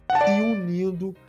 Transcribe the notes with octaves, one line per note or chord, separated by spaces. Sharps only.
F#5
A5
D5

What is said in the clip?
se unindo